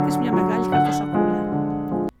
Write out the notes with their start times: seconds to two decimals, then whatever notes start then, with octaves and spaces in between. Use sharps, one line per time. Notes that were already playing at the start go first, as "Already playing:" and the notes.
Already playing: D3 F#3
0.33 F#3
0.72 D3 F#5
1.12 F3 G#3
1.52 D3
1.91 F3 G#3